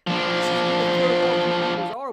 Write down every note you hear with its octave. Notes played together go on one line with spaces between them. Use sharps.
F3 D4